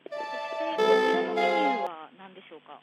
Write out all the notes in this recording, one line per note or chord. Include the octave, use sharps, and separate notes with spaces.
D5 E5 A5
G3 C4 E4 A4
G#4 C5 F5